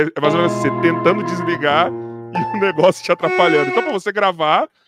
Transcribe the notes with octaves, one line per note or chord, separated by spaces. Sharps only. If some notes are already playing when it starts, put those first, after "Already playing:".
B2 G#3 E4 F4 C6
A#2
A5
F#4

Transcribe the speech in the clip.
é mais ou menos assim, você tentando desligar e o negócio te atrapalhando. Então, pra você gravar,